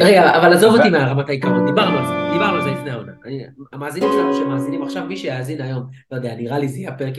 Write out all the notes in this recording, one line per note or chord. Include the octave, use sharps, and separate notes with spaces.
F#3 D4 B4
G2 B2 F3 A3 D4 D6
C#4 F#4 G#4 B4 C5